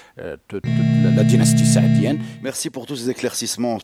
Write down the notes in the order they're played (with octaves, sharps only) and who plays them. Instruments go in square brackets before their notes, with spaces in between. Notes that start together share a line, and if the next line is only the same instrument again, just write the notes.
[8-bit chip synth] B2 D#3 A3